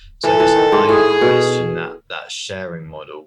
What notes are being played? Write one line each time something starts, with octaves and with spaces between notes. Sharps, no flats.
E3 A4
E3
D#3
G#2
A2 G#4
B2